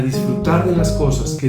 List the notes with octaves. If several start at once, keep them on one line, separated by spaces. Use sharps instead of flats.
F#3 G#3
G#1 A2
G#1 G3 G#4 D#5
D#3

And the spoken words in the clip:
disfrutar de las cosas que